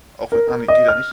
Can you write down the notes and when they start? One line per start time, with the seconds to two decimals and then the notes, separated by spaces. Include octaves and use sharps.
0.32 A#4
0.48 A#4
0.68 D#5
0.89 F6